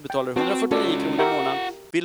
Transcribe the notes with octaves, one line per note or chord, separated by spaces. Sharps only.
G5
C4 F#4 B4 G5 A5
C#4 F4 F#4 A4 D5
F4 G4 A#4 E5 F#5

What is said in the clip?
betalar du 149 kronor i månaden. Vill